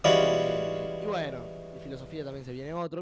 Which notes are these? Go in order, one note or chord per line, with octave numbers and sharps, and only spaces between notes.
E3 G3 G#3 C#4 F4 F#4